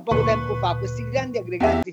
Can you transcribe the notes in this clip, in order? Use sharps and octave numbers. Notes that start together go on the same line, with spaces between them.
D2 A#2 B4 C#6
E2 G4 E5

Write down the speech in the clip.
poco tempo fa questi grandi aggregati